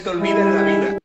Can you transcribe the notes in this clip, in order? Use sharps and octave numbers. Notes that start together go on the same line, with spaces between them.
G3 G#3 E4